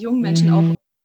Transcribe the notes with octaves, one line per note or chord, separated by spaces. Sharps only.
E3